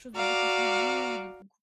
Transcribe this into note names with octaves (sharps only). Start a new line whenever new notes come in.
F#4 D5 F5 A#5 D6